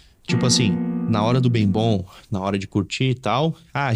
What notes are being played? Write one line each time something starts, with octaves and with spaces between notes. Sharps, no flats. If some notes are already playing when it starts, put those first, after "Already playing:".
F3 A#3 B3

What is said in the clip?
Tipo assim, na hora do bem bom, na hora de curtir e tal, ah, a